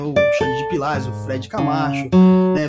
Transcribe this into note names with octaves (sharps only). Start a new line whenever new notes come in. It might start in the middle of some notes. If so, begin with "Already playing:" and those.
D5
A4
G#2
C#3
F#3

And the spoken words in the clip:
O Xande de Pilares, o Fred Camacho, né?